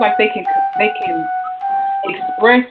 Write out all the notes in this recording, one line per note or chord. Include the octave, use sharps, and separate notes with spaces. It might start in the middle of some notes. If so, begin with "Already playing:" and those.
Already playing: F#5
G5
F#5
F#5
G5
F#5